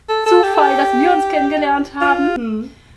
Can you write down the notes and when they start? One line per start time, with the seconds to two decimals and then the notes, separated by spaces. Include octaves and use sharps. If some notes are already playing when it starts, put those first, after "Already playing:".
0.09 A4
0.26 A4
0.44 G4
0.55 A4
0.61 G4
2.01 F4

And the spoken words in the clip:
Zufall, dass wir uns kennengelernt haben. Mhm.